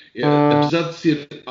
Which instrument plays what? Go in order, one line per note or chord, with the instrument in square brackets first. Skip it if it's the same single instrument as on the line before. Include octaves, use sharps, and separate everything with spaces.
[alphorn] D3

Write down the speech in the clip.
É, apesar de ser